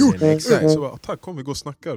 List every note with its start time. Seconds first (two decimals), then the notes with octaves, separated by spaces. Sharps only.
0.21 D#3
0.61 D#3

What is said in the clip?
gjort?” nej, nej, exakt. Så bara, tack kom vi går och snackar.